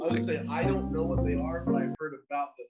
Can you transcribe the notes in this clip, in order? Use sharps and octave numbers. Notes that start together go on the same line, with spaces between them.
G#2 F3 A#3
C2 C3 G3 C#4 G4
C2 A#2 F3 C4
C#3 G3 A#3 F4